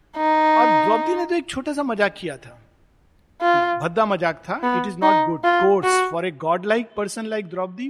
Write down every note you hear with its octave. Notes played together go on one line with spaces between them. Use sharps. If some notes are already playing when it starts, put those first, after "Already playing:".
D#4
F4
B3
D#4
F4
F#4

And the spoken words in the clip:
और द्रौपदी ने तो एक छोटा सा मज़ाक किया था। भद्दा मज़ाक था। It is not good course for a god like person like Draupadi,